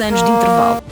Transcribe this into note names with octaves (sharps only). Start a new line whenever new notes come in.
A#3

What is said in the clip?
anos de intervalo.